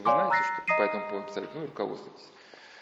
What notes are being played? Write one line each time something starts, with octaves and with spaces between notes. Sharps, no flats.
C#5 D5 F5 G#5 C6 D6
A#5 E6 F#6 A6 A#6 C7
D#5 A#5 D#6 A#6 C7 D#7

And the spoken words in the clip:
вы знаете, что по этому поводу писали, ну руководствуйтесь.